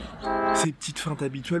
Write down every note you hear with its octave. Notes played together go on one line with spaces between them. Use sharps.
G#3 C4 E4 G4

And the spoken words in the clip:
ses petites feintes habituelles.